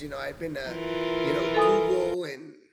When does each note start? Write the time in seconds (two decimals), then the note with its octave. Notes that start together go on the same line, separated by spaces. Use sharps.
0.68 E3 F4 A#4
1.54 A4 G#5 D#6